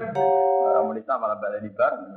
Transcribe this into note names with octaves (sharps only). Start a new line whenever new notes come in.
G4 C#5 F5 F#5 A#5